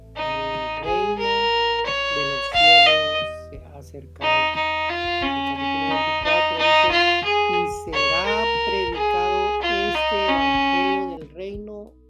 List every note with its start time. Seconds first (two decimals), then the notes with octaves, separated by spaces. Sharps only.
0.16 D#4
0.84 G#4
1.18 A#4
1.86 C#5
2.53 F5
2.86 D#5
4.21 D#4
4.55 D#4
4.89 F4
5.23 C#4
5.57 C#4
5.91 D#4
6.24 D#4
6.57 D#4
6.91 F4
7.25 G#4
7.93 C#5
8.26 A#4
8.94 G#4
9.61 F4
9.95 D#4
10.29 C#4